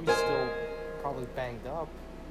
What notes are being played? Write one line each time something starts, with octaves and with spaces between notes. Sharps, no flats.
A#4 C5 D#5 G#5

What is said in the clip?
he's still probably banged up.